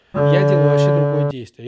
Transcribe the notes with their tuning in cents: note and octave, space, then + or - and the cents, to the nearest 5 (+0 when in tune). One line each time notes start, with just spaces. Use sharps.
D3 -35